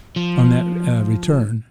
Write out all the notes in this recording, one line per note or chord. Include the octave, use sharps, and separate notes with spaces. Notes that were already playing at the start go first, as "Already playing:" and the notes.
F3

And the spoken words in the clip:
on that uh, return.